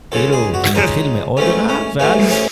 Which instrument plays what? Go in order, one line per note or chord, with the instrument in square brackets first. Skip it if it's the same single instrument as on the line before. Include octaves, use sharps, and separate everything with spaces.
[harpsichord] C#2 C#3 G#3 A4
G#4
F#4
C#2 C#3 G#3 D#4
A1 G#2 E3 A3 C#4
C#4
A1 G#2 E3 A3 C#4
C#4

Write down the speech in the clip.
כאילו, הוא מתחיל מאוד רע, ואז